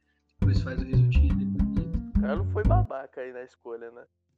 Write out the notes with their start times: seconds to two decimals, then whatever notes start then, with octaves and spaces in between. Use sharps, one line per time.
0.42 G2
0.56 E3
0.78 C4
0.93 B2
1.15 D2
1.30 G2
1.59 G#3
1.77 E3
1.94 A#3
2.15 G#3
2.36 F#2
2.65 G#1